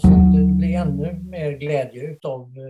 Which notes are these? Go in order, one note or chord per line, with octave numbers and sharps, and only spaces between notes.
D#2 F#3